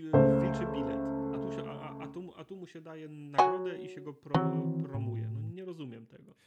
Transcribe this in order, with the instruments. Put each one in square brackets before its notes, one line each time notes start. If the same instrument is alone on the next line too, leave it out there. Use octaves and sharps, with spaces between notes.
[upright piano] C#2 A3 C5
[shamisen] F#3 F#4 G#5
[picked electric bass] D#3 E3 C4 [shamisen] F#3
[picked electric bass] A2